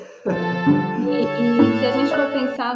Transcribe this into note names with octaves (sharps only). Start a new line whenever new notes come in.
F3 A4
D3 G3
A4 C#5
A2
D#5 F#6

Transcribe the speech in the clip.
E, e, se a gente for pensar